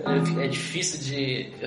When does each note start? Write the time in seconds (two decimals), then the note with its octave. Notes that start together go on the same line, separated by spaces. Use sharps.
0.06 E3 G#3 C4 F4
0.22 F4
0.37 F4